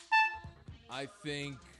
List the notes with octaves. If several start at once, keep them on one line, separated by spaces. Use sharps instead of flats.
A5